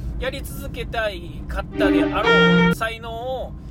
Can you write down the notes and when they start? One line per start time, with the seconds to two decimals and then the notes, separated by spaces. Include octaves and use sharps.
1.70 D4 D#4 G4
2.24 F3 A#4